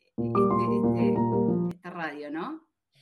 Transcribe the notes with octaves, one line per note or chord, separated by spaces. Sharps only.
A#2
G3 A#3 D6
A#2 C6
G3 A#3
A#2
G3 A#3
A#2 A#5
G3 A#3
F3